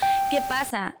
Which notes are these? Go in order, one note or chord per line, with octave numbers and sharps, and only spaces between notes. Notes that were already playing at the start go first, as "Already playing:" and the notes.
G5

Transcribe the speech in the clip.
¿qué pasa?